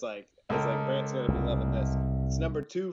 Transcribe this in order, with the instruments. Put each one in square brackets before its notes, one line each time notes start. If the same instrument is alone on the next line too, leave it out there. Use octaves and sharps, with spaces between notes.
[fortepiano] C#2 A4 A#4
[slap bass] C2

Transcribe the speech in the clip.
like, I was like, Brant's gonna be loving this. It's number two